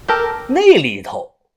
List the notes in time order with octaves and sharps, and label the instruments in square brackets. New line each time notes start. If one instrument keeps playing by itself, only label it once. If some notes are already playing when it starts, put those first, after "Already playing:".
[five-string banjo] G4 A4 [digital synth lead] A#4